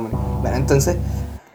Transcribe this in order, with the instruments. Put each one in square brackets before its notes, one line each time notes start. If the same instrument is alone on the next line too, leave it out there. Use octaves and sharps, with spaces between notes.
[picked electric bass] C#2 G2 B2